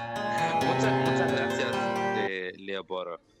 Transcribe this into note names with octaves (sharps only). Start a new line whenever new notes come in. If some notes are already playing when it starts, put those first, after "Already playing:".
Already playing: A#2 C#4
G#3
E3
C3
A#2
A#2
A#2
C5
G3
G4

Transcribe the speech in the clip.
muchas, muchas gracias, eh, Leo, por